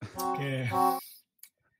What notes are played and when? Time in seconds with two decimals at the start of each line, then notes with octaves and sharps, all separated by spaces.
0.15 F#3 C4 F#4
0.69 F#3 C4 F#4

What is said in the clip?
che